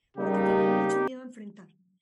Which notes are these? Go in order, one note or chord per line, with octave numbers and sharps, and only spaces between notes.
C#3 G3 A#3 D#4 G4